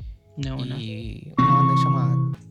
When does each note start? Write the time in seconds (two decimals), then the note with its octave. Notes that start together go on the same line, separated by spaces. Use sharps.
1.38 C3 E3 C4 C#6